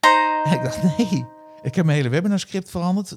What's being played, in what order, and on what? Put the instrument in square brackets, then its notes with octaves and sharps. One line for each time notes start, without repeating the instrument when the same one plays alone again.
[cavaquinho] D#4 C5 A#5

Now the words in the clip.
En ik dacht, nee, ik heb mijn hele webinarscript veranderd.